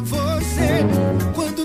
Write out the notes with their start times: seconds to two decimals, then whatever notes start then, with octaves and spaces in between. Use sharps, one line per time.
0.59 B2
0.70 D3
0.80 G#2
0.90 F#2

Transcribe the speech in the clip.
você. Quando